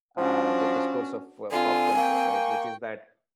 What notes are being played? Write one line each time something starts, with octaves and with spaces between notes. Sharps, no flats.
F3 C#4 D4 F#4
D3 C4 F4 G#5
A#3 G5 C#6